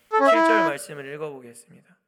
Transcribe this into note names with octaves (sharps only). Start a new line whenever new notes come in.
A4
C#4
E5
E4